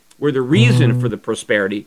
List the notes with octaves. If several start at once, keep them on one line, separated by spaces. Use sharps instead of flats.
B2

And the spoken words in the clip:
were the reason for the prosperity.